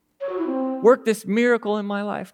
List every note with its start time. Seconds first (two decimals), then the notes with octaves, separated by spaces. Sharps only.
0.21 C#5
0.29 F#4
0.38 E4
0.47 C4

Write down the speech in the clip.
work this miracle in my life?